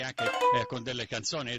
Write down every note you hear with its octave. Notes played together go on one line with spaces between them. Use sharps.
F5
C5
F#5
B4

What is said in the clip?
anche eh, con delle canzoni